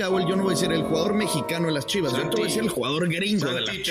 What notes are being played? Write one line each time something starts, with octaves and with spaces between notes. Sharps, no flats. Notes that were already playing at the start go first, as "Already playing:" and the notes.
F1 F5 B5 C#6
C#5
D#4 E4 A#4
F#1 F4